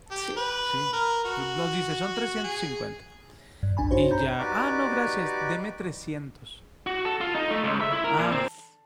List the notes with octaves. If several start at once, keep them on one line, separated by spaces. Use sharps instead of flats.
G4
B4
A#4
F#4
G#4
G2
A#1 F#2 D4 G#5 B5
D4 D#4 F#4 C5 C#5
A#5 B5 G6
D#4 F#4 G4 B4 D5 D6
F#4
A4
F4
D#4
A3
C#2
E5
E4
A#4
A#2
C4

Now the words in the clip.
Sí. Sí. Nos dice, son 350. Y ya, ah, no, gracias, deme 300. Ah,